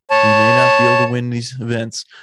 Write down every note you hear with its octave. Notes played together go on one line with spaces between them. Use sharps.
C#5 A5